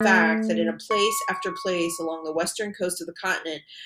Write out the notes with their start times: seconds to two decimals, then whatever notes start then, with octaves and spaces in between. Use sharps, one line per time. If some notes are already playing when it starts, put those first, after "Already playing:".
0.01 A3
0.91 C#6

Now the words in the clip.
fact that in a place after place along the western coast of the continent,